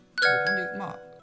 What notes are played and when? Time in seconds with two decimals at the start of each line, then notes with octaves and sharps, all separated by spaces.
0.18 F#6
0.22 B4 D5 F#5 F6 G#6
0.47 G#6